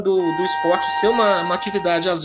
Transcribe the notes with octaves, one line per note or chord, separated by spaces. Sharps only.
G5 A#5